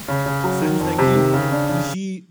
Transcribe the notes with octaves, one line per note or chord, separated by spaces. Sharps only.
C#3
C#3
F#3
D#3
F2
C3
D#3
C#3
D4
C#3